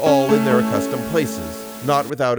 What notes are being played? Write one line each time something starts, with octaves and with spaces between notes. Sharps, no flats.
C#4
A3
A3
C#4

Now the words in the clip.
all in their accustomed places, not without